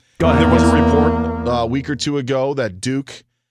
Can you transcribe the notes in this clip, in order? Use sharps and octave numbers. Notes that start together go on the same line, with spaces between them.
E2 A#3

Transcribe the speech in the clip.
Go And there was yes. a report uh, a week or two ago that Duke